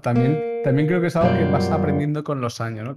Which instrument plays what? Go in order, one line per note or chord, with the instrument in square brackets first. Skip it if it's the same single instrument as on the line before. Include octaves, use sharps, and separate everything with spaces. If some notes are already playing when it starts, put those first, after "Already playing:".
[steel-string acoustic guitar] A#3
F#2 B2 G3 A#3 F4 D5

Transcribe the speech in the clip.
También, también creo que es algo que vas aprendiendo con los años, ¿no?